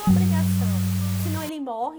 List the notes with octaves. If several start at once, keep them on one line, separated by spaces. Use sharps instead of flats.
G2 F#3